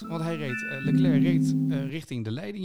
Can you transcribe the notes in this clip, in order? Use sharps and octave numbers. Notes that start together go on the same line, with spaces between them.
A3 E6
F#6 A6 D7 E7
D#3 G3 B3 C4